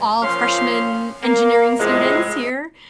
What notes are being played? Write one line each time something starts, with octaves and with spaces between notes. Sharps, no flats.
A#2 F3 C#4 F5 C6
A#3
A2 C3 F3 G#3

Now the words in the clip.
all freshman engineering students here